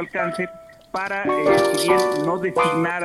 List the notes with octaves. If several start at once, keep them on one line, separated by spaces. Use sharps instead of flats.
E5
D4 F#4 C#6
F4 G4 A#4 D5
F#4 D5 A5 B5 D6
B4 F5 A5 C6 D6 D#6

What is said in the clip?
alcance para, si bien no designar